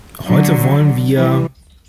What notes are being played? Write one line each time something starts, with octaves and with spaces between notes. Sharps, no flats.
D3 F#3
E3 G3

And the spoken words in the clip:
heute wollen wir